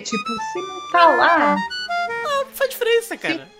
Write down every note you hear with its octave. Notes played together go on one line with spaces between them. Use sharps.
D#6
E6
A5
D6
C5
F4
G5
D4
A#5
F#6
F5
A#4